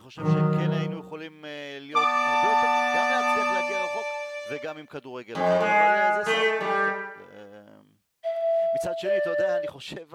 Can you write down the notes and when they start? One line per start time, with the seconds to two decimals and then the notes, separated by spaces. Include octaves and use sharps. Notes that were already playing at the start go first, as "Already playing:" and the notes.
0.19 D#3 F#3
1.95 B3 D5 A5 D6
5.35 F2
5.60 G#3
6.26 A3
6.61 G3
8.24 E5
9.04 D5